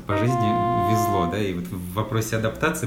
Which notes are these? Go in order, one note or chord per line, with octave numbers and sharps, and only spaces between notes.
D#4
F4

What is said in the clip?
по жизни везло, да, и вот в вопросе адаптации